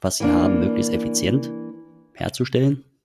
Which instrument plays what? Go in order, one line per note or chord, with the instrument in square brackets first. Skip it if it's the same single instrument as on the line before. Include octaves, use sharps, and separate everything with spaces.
[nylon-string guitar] E3 A#3 D4